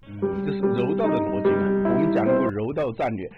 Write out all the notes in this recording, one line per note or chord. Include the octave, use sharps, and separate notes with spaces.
G3
G3
D#4
G3
E4
C4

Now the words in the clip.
嗯，这是柔道的逻辑嘛？我们讲到过柔道战略，